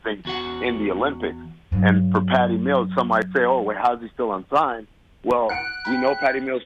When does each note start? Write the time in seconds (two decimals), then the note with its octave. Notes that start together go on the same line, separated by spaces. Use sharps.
0.25 E2 F#4 F#5
1.72 G2 F#3
5.49 F#5 F#6 C#7 D7
5.85 G5 B5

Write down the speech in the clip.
thing in the Olympics. And for Patty Mills, some might say, "Oh, wait, how's he still unsigned?" Well, we know Patty Mills